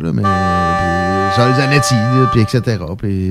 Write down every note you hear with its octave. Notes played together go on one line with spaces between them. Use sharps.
G4 D5